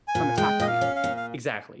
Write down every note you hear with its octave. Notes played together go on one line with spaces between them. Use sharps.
G#5
A#2
G#3 G5
A#2 D#5
F5
C#4
F5
A#2
F5